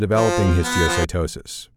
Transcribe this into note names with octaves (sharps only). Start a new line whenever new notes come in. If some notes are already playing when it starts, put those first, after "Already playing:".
F3
B3
F3